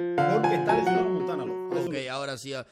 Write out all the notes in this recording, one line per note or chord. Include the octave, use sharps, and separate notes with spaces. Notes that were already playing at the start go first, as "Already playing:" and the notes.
Already playing: F3
D3 F5
F3 G#5
F#3 G#5
F#5
F#3
F#3
F#3
F3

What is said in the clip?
porque está lesionado Montana Love. Ok, ahora sí.